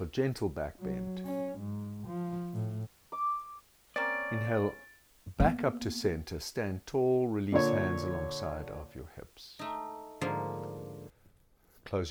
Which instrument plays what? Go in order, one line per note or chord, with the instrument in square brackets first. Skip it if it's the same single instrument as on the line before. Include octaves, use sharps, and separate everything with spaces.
[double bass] F#3
C#4
G#2
F3
A2
[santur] D6
[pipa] A#3 C4 C#4 [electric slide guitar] D5 [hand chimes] A6 D7
[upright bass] A#3 B3
[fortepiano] A#2 D3 C#5
[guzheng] A3 D#4
G#2 D3 F3 A#3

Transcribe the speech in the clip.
a gentle back bend. Inhale, back up to center. Stand tall, release hands alongside of your hips. Close